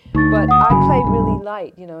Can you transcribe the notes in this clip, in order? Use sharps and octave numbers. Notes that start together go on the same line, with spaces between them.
D2 D#4 C#6 A6
F#5 D#6
G1 C#3 F#3 G#5 B5
B1 G2